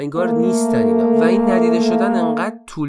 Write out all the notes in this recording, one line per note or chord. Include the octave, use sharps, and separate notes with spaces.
A3 A#3